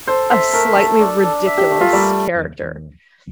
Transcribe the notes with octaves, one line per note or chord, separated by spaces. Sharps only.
A4 C5
C5 E5
A3 A#4
A4
D4
D4
E5
G4
A3
F4
G3 A#3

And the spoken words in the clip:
a slightly ridiculous character Mhm.